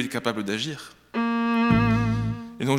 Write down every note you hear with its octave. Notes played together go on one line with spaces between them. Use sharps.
A#3
A1